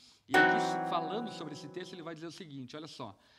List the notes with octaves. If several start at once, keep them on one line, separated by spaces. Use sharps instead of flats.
E3 F#3 C4 D#4 F#4